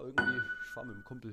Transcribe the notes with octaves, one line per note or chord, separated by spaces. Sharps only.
F#6